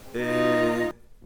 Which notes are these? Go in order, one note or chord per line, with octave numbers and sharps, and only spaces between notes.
D#4 F4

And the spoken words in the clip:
Eh,